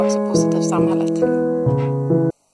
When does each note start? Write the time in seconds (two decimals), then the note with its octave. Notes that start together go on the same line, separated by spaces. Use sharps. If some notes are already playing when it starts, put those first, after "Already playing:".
Already playing: G#3 C#5
0.34 E3
0.78 E3
1.22 B3
1.66 C#3
2.10 E3